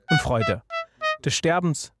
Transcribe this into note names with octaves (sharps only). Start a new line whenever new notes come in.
F#5
E5
E5
D#5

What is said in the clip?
und Freude, des Sterbens